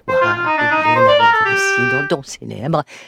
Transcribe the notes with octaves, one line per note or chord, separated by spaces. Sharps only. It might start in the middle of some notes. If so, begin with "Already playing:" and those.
C5
F4
F4
D#4
D4
D#4
D#4
C5
D5
A#4
A4
G4